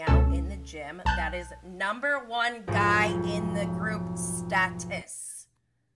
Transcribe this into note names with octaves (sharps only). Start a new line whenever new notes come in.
C#2 B2 C#4 A4 E6
B1 A5 F#6 G6
B1 F2 G#2